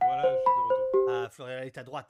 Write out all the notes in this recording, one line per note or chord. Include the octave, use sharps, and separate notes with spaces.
F#5
C5
B5
C5
G4